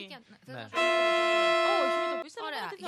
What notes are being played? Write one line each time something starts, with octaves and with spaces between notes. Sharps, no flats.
F4 E5